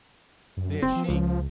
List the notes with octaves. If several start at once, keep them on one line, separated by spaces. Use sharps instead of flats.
F#2
F#1 C4
F3
C#2